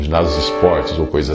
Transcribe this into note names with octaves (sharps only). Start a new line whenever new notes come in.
D4 G4 A4 C#5 D5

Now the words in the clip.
ginásio de esportes ou coisa